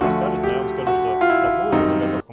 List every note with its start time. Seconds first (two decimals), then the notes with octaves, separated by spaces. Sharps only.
0.01 D2 D3 F3 A3 F#4
0.43 G4
0.87 F#4
1.21 F4
1.29 E4
1.72 F#2 D#3 G3 C4 D#4